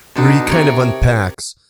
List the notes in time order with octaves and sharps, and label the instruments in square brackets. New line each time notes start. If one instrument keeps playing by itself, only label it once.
[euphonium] B2 [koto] D3 D4 D#4
[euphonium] C3 [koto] A#4 C#5 D5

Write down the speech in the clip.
where he kind of unpacks